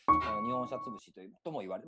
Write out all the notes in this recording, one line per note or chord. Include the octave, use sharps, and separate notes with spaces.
C#6